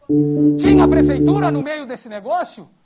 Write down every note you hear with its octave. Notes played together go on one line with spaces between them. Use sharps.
D3
D4
D2
D3
D3